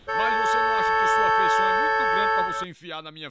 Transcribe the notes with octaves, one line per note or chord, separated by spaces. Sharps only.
A4 C#5 G6